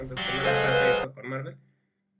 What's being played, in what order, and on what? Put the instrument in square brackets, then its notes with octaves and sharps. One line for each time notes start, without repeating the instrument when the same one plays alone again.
[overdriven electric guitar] F#3 [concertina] G4 D5 F5
[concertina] G#3 G#5 D#6 [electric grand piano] A4 C5 F5
[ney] B4